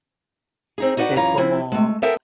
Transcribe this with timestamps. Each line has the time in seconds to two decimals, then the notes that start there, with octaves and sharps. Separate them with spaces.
0.78 C4 D#4 G#4
0.97 D#4 F#4 B4 D5 F#5
1.16 F#2 E3 C#4 F4 F5 A#5
1.37 F3 C4 E4
1.72 G#3 A3
2.02 B3 A4 A#4 E5 G5 A5